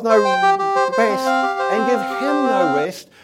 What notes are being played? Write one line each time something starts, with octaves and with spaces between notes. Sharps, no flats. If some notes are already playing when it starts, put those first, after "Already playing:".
C5
G5
G4
G4
C5
C5
C4
F5
G4
C5
C4
F5
G4
C5
C4
F5